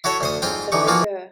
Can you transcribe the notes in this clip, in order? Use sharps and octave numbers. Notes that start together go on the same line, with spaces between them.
E4 F#4 A4 C#5 E5
D2 C5 D#6
G#2 C4 F4 G5
D3 E3 D#4 C#6
E3 F3 A#3 F4 F#4